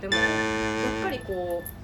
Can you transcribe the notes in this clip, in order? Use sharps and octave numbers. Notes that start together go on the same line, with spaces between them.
A2 A6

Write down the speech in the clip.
でもやっぱりこ